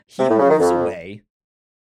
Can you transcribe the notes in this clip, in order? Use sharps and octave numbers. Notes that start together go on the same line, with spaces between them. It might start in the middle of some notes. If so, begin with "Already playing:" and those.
C3
A2
C#3
D#3
F2